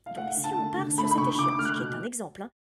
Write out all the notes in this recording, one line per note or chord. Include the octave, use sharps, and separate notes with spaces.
F5
A3 F#5
D3
A5
A3
D3
A3 B5
B5
D3 C#6
D3 D6
A3 F6
F#6
B2